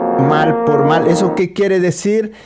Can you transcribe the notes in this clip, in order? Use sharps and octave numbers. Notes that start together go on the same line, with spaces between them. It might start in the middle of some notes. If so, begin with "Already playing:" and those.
Already playing: F2 C#3 F#3 A#3
F2 D#3 F#3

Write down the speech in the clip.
mal por mal. ¿Eso qué quiere decir?